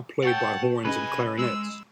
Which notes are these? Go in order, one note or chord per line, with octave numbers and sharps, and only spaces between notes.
A4 C#5 F#5 G5 A5
C2 C#4 G#4 B4 D#5 G#5
G#3 E6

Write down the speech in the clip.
played by horns and clarinets.